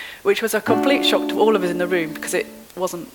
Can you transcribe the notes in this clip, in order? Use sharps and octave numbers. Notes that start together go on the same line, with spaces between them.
A3 D4 F4 F#4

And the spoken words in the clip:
which was a complete shock to all of us in the room because it wasn't